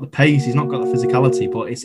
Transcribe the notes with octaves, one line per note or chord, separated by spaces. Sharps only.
A#3 F#4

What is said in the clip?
the pace, he's not got the physicality, but it's